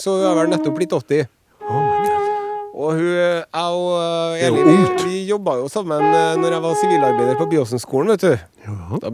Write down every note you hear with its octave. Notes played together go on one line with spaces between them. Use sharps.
D#4
G#4
F#4
G#4
F#4
G#4